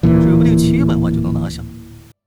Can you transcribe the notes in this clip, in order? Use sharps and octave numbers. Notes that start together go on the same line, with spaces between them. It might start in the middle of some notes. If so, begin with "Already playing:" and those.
D1 G1 A#2 E3